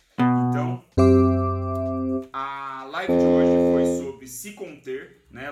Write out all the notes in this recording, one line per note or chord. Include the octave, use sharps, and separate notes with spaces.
B2
F#2 C4 G4 C5 E5 D6
F2